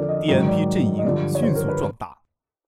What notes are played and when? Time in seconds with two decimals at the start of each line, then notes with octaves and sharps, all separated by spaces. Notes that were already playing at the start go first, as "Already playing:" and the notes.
Already playing: F2 D3 F3 A4 A#4 D5
0.09 D#5
0.28 G#2 D#3 F#3 D#5
0.47 D5
0.98 D#5
1.04 G2 D3 F3 D5
1.35 C#5
1.43 C5
1.55 A#4
1.68 B4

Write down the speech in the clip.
，DMP 阵营迅速壮大。